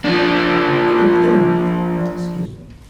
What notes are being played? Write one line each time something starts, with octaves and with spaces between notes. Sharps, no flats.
F3 D4